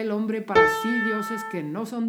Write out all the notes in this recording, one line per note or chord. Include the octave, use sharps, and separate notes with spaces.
A4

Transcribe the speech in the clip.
el hombre para sí dioses que no son